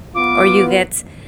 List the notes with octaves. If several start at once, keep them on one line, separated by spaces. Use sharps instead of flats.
B3 F4 D6